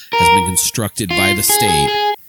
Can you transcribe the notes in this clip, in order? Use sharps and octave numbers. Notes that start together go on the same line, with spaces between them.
A#4
F4
G#4
G#4
G#4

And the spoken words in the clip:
has been constructed by the state